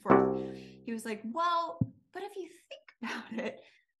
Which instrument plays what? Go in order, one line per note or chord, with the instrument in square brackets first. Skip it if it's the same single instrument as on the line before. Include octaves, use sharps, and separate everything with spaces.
[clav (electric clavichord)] C2 C3 E4 F#4 D5